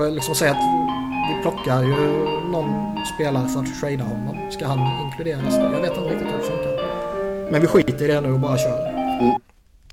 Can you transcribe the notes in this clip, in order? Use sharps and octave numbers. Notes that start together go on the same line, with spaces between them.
G3 A#5
C4 F4 G#5
C3 C6
G#5
G3 A#3 A#5
A#2 C6
C6
G3 D4 F4 A#5
D3 A#5
G#3 D#4
F3 A#5
C4 D#4
F3
G#3 D4
G3 G#5
A#3 F4 A#5
G#5
A#5
A#2
G#3 C4 F4
D#5
D5
D#3 C5
A#4
G#3 D4 F4 G#4
A#4
D3 C5
F3 A#3 F4 D5
G3
A#3 D#4
D3
F3 C4
D5
D3 D#5
F3 C4 D#4 F5
G5
F5
G3 G#5